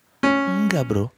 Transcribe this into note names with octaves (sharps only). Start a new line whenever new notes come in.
C#4